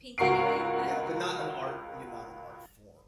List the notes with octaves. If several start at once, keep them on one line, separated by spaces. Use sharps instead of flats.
C#2 F#4 A#4 C#6 C7 D7